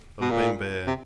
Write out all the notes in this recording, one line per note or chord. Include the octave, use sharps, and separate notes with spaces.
B2
A#2
C3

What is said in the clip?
הרבה פעמים